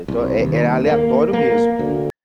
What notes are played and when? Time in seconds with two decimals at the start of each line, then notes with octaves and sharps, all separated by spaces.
0.08 C2
0.39 D#2
0.86 A#3
1.33 A#3
1.79 D2